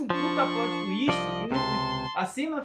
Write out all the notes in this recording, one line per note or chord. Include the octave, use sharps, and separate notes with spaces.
F3 D4 C#6
C2 F3 D5 D#5
C#2 C3 A5 C6